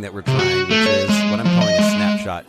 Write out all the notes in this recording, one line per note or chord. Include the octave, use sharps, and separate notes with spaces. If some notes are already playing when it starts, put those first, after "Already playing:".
C3
F#4
A3
C#5
G#3
F3
D#5
G#3